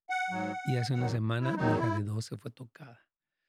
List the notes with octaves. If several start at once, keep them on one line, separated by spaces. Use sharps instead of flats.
F#5
G#2 F#3
E2 D#3 F#3 F#5
E4
E2 D#3 F#3 D#4
E4